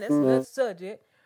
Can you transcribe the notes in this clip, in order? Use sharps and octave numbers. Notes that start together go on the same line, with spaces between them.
D3
C3